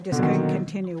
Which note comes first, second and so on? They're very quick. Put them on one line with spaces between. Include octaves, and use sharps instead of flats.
D3 B2 F#3 D#3 A#3